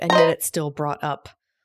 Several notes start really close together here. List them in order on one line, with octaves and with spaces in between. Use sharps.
A#5 C5 D#5 B4